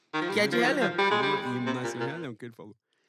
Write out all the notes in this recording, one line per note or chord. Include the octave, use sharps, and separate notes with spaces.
D#3
F3
G3
F3
D#3
F3
G3
G#3
G3
C3
A#2
A#2